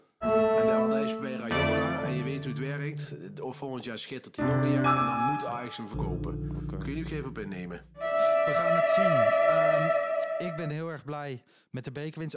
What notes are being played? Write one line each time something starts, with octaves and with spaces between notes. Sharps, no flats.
A3 E5
F2 D3 A3 D5
D3
C3 D4
G#5 D6 E6
A#1 D3 D#3 F3
D5 E5